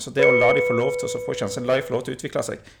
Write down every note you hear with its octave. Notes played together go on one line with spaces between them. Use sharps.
B4 C#7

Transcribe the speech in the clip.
Så det å la de få lov til å få sjansen, la de få lov til å utvikle seg